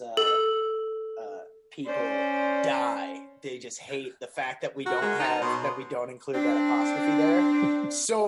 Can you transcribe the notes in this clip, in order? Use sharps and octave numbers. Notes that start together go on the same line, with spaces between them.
A4
C#4 C5 D5
F#4 A#4 F#5
G#3
D#4 A#4 C5 A5
B2 C#5 D#5 C6
C4 D4